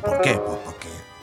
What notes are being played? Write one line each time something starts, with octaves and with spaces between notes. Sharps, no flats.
G#3
C#4
F#3
G2
G#2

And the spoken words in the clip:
¿Por qué? Pues porque